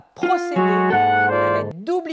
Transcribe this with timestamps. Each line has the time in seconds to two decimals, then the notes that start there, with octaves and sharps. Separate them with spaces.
0.23 F4
0.56 F#3 G#3 F#4 G#5
0.90 G#2 A4 F#5
1.28 F4 C5 D5